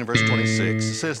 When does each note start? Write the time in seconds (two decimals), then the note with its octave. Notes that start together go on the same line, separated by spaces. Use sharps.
0.14 A2